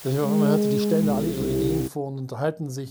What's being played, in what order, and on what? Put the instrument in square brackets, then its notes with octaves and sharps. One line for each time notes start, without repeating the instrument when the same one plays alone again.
[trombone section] G#3
B1
C2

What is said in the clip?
dass ich auf einmal hörte, die stellen da alle ihre Ideen vor und unterhalten sich